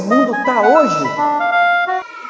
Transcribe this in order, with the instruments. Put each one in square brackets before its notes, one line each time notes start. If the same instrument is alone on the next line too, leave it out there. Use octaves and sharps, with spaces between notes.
[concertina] D#5
G#5
B5
F#5
E6
B5
D4
F5
F5
F#4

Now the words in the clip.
mundo está hoje,